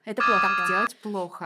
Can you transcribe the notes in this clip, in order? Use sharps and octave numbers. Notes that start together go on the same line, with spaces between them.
D6 D#6 F6 G#6 A6 D#7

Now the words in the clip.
Это плохо. Так да. делать плохо.